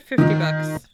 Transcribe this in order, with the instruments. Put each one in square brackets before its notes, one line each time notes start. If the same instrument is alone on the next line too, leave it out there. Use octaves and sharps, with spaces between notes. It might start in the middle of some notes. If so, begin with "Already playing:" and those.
[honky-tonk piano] D#3